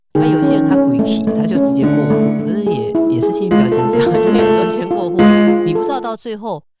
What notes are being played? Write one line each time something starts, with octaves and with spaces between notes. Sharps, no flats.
D#3 G#4
C#4
C#4
A3
A3
C#4
D3 A3
A3
A3
G#4
E4
G#4
G#3 F4
A3
A4
A#3
F4
A3
G#3
A3 F4
A4
F4
G#3 F4
F4
A4